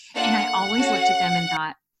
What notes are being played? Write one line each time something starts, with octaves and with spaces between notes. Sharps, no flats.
A#3 D4 F4 A4 F#5
C#4 F#4 A4